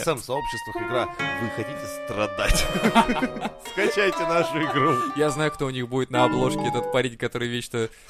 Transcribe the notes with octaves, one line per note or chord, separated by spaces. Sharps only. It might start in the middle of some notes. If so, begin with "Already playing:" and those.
A#5
F4
C#4 D5
D#2 B2 D#5
A#4
D4
E4
D5
G4
D6
D#4 B5 C6
D3 G3
G#5
B4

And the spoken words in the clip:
BDSM-сообществах игра «Вы хотите страдать?» Скачайте нашу игру. Я знаю, кто у них будет на обложке, этот парень, который вечно